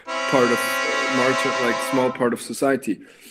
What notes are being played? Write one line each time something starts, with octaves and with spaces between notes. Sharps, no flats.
C4 C#4 E4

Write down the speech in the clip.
part of uh, margin, like small part of society.